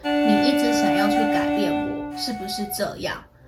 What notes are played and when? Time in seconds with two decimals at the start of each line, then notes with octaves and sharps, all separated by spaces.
0.05 D4 F#5
2.12 F#5